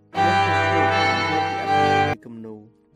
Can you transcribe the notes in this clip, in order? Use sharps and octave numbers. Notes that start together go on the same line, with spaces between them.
G2 E3 G4
G4
A4
G4
G2 D3 G4